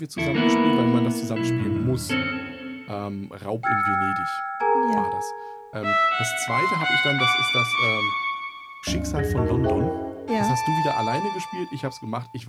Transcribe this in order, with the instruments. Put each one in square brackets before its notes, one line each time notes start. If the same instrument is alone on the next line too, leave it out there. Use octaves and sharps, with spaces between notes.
[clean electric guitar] E2 E4 A4
A#3 B3 E4
B1 E4
G2
D#2
C4 C#4 A4
[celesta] G5 E6 F6 G#6 A6 C#7
G#4 A#4 G#5 A#5 G#6
[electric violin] E5
F#5
C6
F#5
D6
C#6
[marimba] D2 G2 F3 F#3 A#3 D4
F2 G#2 G#4 F#5 G#6 A#6
D#4 F#4 A#4 D#5 A5 C#6
C#4 E4
G#4 C5 D#5 E5 F#5 G5
C#4 A#4
[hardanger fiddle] A5 D6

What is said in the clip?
wir zusammengespielt, weil man das zusammenspielen muss. Ähm, Raub in Venedig Ja. war das. Ähm, das zweite habe ich dann, das ist das ähm, Schicksal von London. ja. Das hast du wieder alleine gespielt. Ich habe es gemacht. Ich